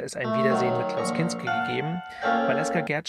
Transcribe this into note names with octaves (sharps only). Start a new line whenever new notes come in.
A3
D#3 F#3
A#1 A#5 C#6
F5 F#5 A5
A#3 C#4 F4 A4 D5 G5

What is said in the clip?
es ein Wiedersehen mit Klaus Kinski gegeben. Valeska Gerd